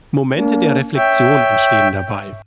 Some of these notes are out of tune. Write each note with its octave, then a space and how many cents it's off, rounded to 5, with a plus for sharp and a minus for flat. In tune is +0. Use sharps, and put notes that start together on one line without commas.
A#3 +0 D4 -45
C#5 +0 E5 +0 G5 +0